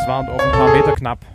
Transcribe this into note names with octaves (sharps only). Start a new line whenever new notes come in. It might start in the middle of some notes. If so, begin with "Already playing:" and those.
Already playing: F5
C#5
A4
G#4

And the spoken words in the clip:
Es waren auf ein paar Meter knapp.